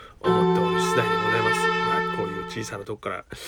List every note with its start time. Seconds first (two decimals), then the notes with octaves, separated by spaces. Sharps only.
0.24 F3 F#4 A4 C6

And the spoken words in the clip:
思っておる次第でございます。まあこういう小さなとこから